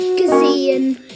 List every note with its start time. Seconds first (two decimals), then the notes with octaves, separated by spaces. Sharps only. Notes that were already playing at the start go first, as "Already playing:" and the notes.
Already playing: F#4
0.28 D#4
0.32 A#3 C#4